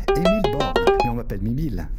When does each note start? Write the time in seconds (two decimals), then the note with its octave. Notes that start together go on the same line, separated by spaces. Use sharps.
0.08 G4
0.25 E5
0.44 G#4
0.60 C4
0.76 A#4
0.87 G4
1.00 G#5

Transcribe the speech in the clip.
Émile Borne. Mais on m'appelle Mimile.